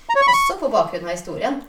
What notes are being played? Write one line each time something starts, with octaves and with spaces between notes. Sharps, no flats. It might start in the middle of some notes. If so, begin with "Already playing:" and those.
A#5
C#5
C#6
B5
C#6